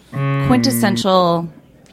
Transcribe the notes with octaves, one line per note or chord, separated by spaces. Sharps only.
C#3
A#2